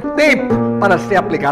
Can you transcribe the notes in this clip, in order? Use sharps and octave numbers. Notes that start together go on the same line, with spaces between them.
D4
C#4
C4
B3
A#2 A#3
G3
G#3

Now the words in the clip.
tempo para ser aplicada.